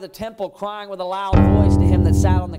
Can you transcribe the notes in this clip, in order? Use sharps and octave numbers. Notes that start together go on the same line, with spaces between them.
E1 G2